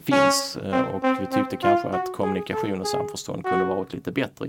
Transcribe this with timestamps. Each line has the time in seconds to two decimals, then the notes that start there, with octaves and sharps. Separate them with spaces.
0.12 C#4
0.72 C4
1.03 C4
1.32 C4
1.63 F4
1.93 F#4
2.23 G#4
2.53 A4
2.84 G#4
3.44 F#4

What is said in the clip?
finns eh, och vi tyckte kanske att kommunikation och samförstånd kunde varit lite bättre